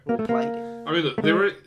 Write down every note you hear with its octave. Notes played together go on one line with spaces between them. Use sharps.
A#3
A3
A#3
A3
G#3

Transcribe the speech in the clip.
or played in. I mean, look, there are.